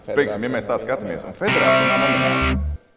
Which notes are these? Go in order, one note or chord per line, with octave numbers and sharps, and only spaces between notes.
C3 G3
C5 E5 C#6
D2